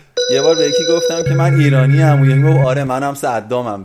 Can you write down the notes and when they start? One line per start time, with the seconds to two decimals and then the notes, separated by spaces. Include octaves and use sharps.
0.17 B4
1.26 C#3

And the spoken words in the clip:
یه بار به یکی گفتم که من ایرانی ام و یکی گفت آره منم صدامم